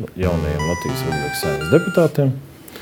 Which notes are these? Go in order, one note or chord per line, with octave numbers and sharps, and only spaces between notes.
E2
B5
C3
G5
G4
F6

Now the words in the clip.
jaunajiem Latvijas Republikas saimnes deputātiem.